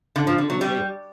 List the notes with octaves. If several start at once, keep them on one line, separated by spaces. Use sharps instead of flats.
D3
F3
D3
F#3
G3